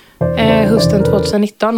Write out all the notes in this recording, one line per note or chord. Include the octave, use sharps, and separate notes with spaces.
E2 C5 D5
C#3
C5 D5
E3
C5 D5
E2
A#4
E2 A4 B4